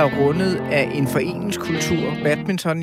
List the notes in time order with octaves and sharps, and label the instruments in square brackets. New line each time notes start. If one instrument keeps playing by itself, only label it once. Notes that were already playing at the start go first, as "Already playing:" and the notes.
Already playing: [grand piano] C3 [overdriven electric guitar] A3
[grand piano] F1
C3
C3
F3
F1
F2
F3
[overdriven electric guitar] A3
[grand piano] D#3 [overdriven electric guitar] A#3
[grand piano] C2
D#3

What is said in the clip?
er rundet af en foreningskultur, badminton,